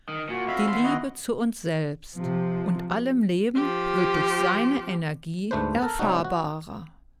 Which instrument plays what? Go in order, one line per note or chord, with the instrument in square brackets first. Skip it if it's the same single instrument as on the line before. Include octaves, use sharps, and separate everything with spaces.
[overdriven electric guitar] D#3
[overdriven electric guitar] A#2 [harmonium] F#4
[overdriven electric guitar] F2 [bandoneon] E5 F5 B5
[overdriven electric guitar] D#3 C6 [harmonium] B3
[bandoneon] E4 F#4 D#5
[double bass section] C3 F3
[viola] F3 G4
[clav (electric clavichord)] D2 G#2 A3 D4 B4 C5
A4 A#4
C3 G3 C#4 D#4 F#4
F#4